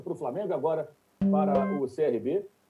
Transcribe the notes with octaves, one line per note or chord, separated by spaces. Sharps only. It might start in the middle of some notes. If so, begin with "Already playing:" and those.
G3
C5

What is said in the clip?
para o Flamengo, agora para o CRB.